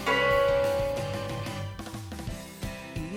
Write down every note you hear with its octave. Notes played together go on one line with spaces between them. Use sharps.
C#4 B4 C#5